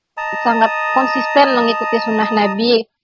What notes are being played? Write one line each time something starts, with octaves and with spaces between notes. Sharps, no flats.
D#5 A5 A#5 D#6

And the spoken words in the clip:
sangat konsisten mengikuti sunnah Nabi